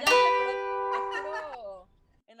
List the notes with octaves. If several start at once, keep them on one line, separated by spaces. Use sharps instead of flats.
G4 B4